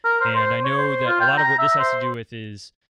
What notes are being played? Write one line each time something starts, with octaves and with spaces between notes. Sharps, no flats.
A#4
C5
C5
C#5
C5
F4
G5
A#5
E5
C5